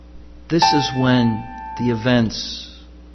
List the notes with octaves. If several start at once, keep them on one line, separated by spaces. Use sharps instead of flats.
G5 A5